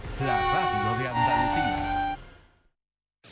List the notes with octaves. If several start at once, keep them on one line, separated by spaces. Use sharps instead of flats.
F#4 F#5 G5
D4 G5 A#5
F#5
G5